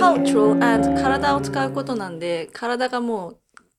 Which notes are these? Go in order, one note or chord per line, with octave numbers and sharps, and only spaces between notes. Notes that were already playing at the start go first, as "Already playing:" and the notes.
Already playing: C#4 G4
F3
F3
D#2
G3
C#3